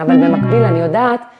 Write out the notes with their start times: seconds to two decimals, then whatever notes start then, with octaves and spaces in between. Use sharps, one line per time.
0.07 C4
0.19 C#4
0.30 G3
0.41 B2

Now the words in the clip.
אבל במקביל אני יודעת